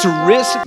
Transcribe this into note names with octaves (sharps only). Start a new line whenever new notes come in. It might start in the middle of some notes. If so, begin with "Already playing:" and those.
Already playing: F4 F5
C4
G4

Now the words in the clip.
to risk